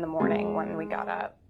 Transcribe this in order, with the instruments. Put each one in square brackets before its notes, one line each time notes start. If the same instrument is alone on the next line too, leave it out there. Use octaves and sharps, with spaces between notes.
[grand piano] G#3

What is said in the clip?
the morning when we got up,